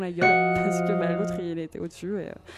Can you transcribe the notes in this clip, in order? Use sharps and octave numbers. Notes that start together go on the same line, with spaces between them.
F3 F#4 D#5 F5 F#6 C#7